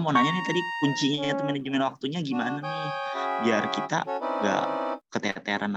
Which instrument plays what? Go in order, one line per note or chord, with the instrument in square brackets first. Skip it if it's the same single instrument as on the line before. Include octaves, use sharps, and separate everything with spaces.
[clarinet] A#5 [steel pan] C#6
[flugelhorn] C#4
[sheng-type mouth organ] D4 F#4
C#5 G5 G#5 D#6 G6
C#4 F#4 G#4 E5 G5 B5
C#4 F#4 A4 C#5
C4 C#4 D#4 E4 B4 D5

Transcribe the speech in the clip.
mau nanya nih tadi kuncinya tuh manajemen waktunya gimana nih biar kita gak keteteran